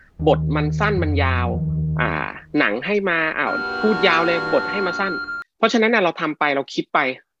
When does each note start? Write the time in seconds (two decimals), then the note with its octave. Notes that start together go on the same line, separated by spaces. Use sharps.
0.19 D#2
0.97 F2
1.53 D#2
3.47 G2 A#2 F#4 F6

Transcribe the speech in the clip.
บทมันสั้นมันยาวอ่าหนังให้มาอ้าวพูดยาวเลยบทให้มาสั้นเพราะฉะนั้นน่ะเราทำไปเราคิดไป